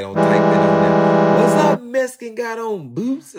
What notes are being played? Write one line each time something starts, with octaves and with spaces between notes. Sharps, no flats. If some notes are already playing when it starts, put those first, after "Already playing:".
E3 G3 G#3